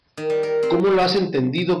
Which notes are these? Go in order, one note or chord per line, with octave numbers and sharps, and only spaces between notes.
D#3
G3
A#4
C4